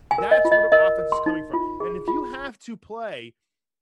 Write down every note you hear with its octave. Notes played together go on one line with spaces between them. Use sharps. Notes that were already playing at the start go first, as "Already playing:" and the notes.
G#5
A#4
D#5
F4
D#5
A#4 D#5
A#4
C6
D#4
F4
G#4
F4